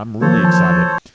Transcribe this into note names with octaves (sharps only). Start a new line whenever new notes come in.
D#3 F3 A#3 A4 C5 C#5
E3 F3 A5